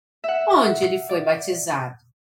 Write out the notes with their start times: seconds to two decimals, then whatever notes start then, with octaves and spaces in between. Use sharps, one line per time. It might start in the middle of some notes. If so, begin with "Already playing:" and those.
0.24 E5 F#5
1.09 D5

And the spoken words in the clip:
Onde ele foi batizado?